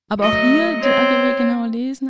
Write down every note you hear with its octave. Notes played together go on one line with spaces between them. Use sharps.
F#3 A3 D#5
C4 C#5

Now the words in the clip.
Aber auch hier die AGB genau lesen.